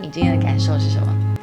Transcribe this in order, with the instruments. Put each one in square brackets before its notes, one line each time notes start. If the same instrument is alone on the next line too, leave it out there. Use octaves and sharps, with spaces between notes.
[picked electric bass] G#2 F3 C4